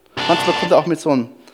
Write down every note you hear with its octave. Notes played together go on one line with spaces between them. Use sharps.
C2 D4